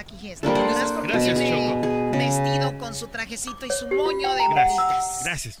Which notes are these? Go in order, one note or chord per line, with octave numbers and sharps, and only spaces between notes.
G3 A#3 D4 A4
C5 D5 F#5
B2
G#4
G#4
C#3
D6
C#5
G4
F4
G5
A#5
F#5
E6